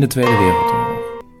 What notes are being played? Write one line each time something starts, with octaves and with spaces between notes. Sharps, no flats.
A#3 C5